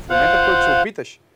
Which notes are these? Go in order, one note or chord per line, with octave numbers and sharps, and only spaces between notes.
F4 C5 F5 F#5